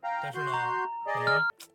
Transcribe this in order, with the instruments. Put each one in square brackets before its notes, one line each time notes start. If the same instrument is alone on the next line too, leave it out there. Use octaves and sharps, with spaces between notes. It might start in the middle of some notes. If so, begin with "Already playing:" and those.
[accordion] F5 G5 A#5
F#4 C6 G6
[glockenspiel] A#5
[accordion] G#4 D5 D#5
[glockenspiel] F6